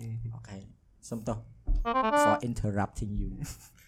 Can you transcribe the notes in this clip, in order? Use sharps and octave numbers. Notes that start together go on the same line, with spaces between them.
A#3
C4
A3
D4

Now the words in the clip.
អូខេសុំទោស for interrupting you